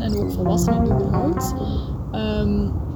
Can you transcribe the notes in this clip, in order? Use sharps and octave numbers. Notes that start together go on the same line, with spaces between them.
F#2
F3
A#3
C3
F#3
C4
C#2